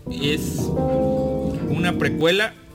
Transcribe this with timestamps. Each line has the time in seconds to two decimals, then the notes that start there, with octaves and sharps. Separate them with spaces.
0.06 F1 B3 B4
0.24 D#2 C#3 F#3
0.42 F1
0.58 D#2 C#3 F#3
0.68 B4
0.76 D2 C4 C5
0.94 C#3 E3 G#3
1.11 D2
1.27 C#3 E3 G#3
1.45 A1
1.61 G#2 F3 A#3
1.80 A1
1.96 G#2 F3 A#3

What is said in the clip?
Es una precuela